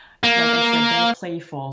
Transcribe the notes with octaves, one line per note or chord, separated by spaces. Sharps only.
A#3